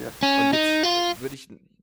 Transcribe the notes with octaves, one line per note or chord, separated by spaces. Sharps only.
C#4
D#4
F4